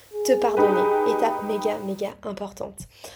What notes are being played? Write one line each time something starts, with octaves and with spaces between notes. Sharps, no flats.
G#4
D#4 G4 B4